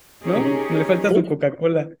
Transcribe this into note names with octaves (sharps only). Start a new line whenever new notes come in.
C#4 D#4 G4 G#4 A#4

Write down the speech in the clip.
¿no? No le falta su Coca-Cola.